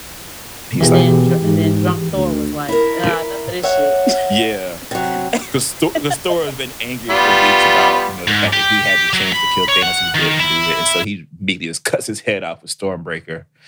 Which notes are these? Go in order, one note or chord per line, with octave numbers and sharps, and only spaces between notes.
B2 E3 G4 G#4
G#2
D2
E4 A#4
C#5 E5 F#5
C3 F#3
G3 B3 F4
G#2
G4
F#3
B5
C#5
F#5
D#3
E4